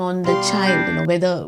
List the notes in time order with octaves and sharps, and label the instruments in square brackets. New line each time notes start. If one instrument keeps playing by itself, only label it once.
[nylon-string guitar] B2 G4 [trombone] G3 [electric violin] F5 C6
[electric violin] D4 [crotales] G6 A#6 C7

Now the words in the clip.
on the child you know whether